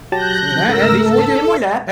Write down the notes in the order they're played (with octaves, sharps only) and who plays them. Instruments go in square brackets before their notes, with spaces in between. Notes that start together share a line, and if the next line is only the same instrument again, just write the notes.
[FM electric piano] F#3 G4 A5 [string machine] F#6 G6 A#6
[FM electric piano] G#2 C#3 A3 [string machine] A#4 E6 A#6
[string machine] A4